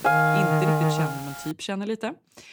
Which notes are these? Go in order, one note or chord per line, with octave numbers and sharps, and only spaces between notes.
D#3 F5 G#5